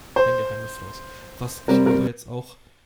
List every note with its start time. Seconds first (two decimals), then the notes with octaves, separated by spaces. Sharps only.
0.16 C5
1.68 C3 G3 C4 A#4
1.86 A#4